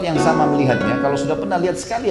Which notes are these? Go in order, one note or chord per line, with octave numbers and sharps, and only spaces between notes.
F#3 A3 B3 D#4 A4
B4
C#4 C#5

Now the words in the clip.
yang sama melihatnya, kalau sudah pernah lihat sekali